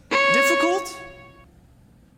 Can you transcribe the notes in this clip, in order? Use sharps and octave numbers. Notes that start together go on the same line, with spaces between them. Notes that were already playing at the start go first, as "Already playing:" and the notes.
C#5